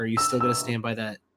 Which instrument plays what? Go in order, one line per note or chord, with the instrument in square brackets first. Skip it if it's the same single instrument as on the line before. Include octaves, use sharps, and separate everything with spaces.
[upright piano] E6
E6